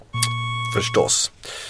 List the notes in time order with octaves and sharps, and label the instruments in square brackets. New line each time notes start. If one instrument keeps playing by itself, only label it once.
[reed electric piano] A#2 [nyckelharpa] C#6